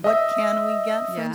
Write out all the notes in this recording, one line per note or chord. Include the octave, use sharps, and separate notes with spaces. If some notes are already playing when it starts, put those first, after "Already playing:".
D#5 E5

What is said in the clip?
what can we get from Yeah.